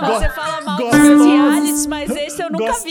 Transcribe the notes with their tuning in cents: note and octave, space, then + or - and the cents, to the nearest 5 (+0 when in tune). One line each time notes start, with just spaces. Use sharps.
D4 +10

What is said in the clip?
Você fala mal dos meus Gostosos- realities, mas esse eu nunca vi.